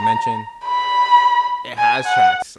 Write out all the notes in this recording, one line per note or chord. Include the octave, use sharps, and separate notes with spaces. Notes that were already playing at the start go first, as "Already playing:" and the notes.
Already playing: A#5
B5
G#5
F#5